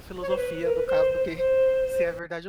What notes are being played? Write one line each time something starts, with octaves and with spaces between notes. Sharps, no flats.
C#5
C5
B4
A#4
B4
C5
C5